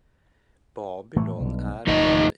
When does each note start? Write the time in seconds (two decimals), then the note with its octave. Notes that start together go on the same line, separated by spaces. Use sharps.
1.16 A2 E3 A3
1.36 B1 G2
1.87 G#1 F2 D#3 D#4 D#5